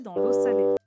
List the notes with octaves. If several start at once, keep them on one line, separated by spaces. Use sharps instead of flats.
G2